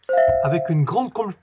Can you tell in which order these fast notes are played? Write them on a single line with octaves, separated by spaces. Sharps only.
C5 F5 E5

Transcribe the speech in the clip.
avec une grande